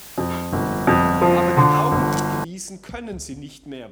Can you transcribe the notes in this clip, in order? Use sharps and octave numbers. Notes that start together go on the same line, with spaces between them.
F2
G1
F2
F3
D3
G1